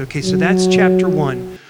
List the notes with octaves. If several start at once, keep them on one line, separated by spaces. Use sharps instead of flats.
F#3